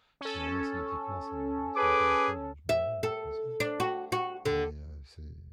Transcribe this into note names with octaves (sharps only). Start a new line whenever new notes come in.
C#4 A4
G#4 B4 D6
E5
A4
D4
F#4
F#4
D3